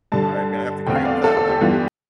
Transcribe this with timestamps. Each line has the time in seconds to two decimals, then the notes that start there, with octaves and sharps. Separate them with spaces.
0.12 G2 D3 G3 A5
0.86 E2 D3 A3 C4 G5
0.96 F5
1.05 D5
1.24 A4
1.37 A4
1.49 G4
1.61 G2 E3 G3 B3 F4
1.71 G4